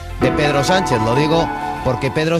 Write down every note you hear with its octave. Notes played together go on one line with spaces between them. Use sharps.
D3 F#3 B3 E4
F#5
A5
B5
D3 A3 D4 A5
G#5
F#5
A5
B5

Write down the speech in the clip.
de Pedro Sánchez. Lo digo porque Pedro